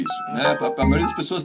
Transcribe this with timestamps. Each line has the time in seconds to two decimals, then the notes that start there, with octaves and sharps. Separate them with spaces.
0.06 F#5 E6
0.44 C5 A5 A#5 D#6 G6 G#6
0.61 A#4 G5
0.82 D#2 G#3 A#5 C7
1.02 G#5 A5 D#6 E6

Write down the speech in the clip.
isso. Né? A, a maioria das pessoas